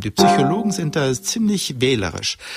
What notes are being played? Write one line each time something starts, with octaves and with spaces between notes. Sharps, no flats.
G3 F4 G4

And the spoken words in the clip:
Die Psychologen sind da ziemlich wählerisch.